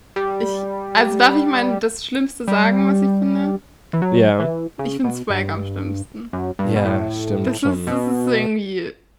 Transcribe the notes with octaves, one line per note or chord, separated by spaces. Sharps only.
G3
G3
E3
F#3
E3
C#3
B2
G2
F#2
G2
B2
A2
B2